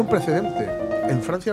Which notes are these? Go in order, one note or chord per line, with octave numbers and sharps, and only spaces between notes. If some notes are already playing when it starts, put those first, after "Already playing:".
Already playing: C2 C3 G5
F3 F5
G5
F3 F5
F5
F3 F5
D#5
A2 D5
D#5
A2 F5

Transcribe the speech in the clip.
un precedente. En Francia